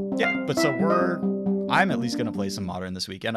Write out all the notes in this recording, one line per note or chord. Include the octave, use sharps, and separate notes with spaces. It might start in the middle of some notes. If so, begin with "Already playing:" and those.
Already playing: G3
C4
F5
C4
E4 E5
G3
D#5
C4
G3
G3
C4
A#3
D4
G3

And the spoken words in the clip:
Yeah, but so we're I'm at least gonna play some modern this weekend.